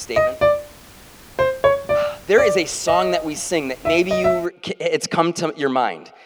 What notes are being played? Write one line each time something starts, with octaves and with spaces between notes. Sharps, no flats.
D#5
D5
C5
C#5
D5
D5
D#5
E5
D#5
E5